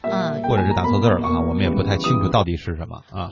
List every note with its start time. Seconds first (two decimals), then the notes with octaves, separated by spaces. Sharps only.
0.04 A#2 G3 A#3 E5
0.44 A#2 G3 A#3 G5
0.57 G#5
0.71 A#5
0.84 B2 A#3 B5
1.24 B2 A#3 C#6
1.64 C#3 E3 G3 B3
2.04 C#3 E3 G3 B3 D#6